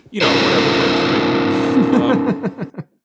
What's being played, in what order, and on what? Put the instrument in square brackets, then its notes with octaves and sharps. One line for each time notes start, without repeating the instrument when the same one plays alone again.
[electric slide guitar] C#4 D#4 F4 A4 A#4 C5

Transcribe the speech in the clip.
You know, whatever works, right, Mike? Um,